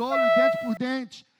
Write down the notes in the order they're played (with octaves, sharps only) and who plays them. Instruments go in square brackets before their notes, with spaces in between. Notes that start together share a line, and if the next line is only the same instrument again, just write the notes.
[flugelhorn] E5